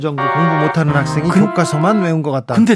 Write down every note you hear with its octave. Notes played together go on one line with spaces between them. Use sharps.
F#4 G4 C#5 D5 F5 A#5
D#2 C3 D#3
E4 F4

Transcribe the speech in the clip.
정부 공부 못하는 학생이 근- 교과서만 외운 것 같다. 근데